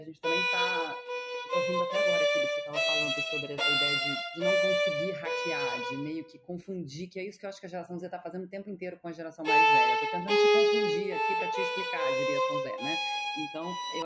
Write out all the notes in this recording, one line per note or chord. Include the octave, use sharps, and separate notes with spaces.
B4
B4
C5
D5
E5
F5
D5
B4
A4
G#4
A4
B4
C5
G#5
B5